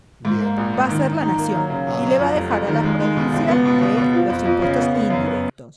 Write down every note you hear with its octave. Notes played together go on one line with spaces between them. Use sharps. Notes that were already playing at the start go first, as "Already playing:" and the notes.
G#2
A#3
A#1
G#2
D#3
D#3
D#4
A#3
F#3
C#3
F#3
F#3
F2
F1
F2
D#3
G#3
G#3
B2
C#2
B3
B2
B2
B2
F3
F2
F2
C#3
B3
B3
F#2
B3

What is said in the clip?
Bien. va a ser la nación Ajá. y le va a dejar a las provincias eh, los impuestos indirectos.